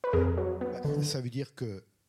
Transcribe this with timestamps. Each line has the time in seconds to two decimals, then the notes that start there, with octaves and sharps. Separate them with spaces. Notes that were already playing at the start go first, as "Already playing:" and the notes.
0.04 B4
0.13 F2 G#4 A#4
0.37 F#3
0.61 B3
0.85 D3